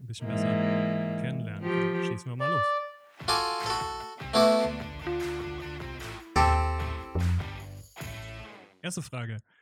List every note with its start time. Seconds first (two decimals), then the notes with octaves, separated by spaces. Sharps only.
0.25 G#2 E3 A#3
1.61 F3 G4
2.40 D5
3.28 F4 F#4 A4 G#5 D6
3.66 F#4 A4
4.34 A3 B3 E4 F#4 D6
5.07 F4
6.36 D#2 C4 G4 A4
7.15 F2